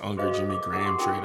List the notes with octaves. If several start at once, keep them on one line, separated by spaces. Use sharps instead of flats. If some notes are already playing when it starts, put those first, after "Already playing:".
F#4 G#4 B4 C5 D#5 F5
A4
D6
E4 G#4 A#4 F#5 D6
G4 C6
D#4 F4 A4 A#4 G5